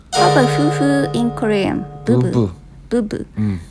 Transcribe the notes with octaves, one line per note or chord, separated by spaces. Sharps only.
G#2 D3 A#4 F5 F#5